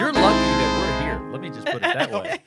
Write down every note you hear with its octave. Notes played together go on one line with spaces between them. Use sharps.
B1 D#3 G#3 C4 E4 G#4 C5 A5